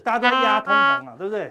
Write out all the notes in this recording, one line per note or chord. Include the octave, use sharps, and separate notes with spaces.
B3
C4
C#4